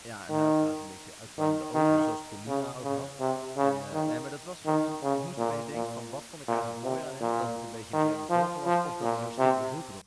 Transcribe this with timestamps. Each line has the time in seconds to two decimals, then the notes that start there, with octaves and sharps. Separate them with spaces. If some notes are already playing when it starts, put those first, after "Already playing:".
0.30 D#3
1.39 D#3
1.75 D#3
2.47 C#3
2.83 C#3
3.20 C3
3.57 C#3
3.93 D#3
4.66 D#3
5.03 C#3
5.38 A#2
5.74 A#2
6.48 A#2
6.83 C3
7.21 A#2
7.93 D#3
8.30 F3
8.66 F3
9.02 A#2
9.39 C3